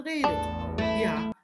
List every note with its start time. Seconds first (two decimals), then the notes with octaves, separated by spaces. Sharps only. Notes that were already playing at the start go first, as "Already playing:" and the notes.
0.24 A1 E2 D4 A4
0.78 A3 E4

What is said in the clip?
redet auch. Ja,